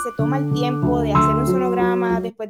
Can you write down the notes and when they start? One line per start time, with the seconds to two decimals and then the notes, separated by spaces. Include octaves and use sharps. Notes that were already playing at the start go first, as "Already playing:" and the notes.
Already playing: D6 F#6
0.19 D3
0.51 D3
0.83 D2
1.15 D2 C6 E6
1.47 F#3
1.79 F#3
2.10 F#3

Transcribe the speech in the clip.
se toma el tiempo de hacer un sonograma después